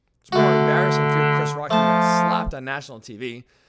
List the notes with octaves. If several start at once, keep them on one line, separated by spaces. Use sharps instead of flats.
D3 A3 F#4
F3 A3 A5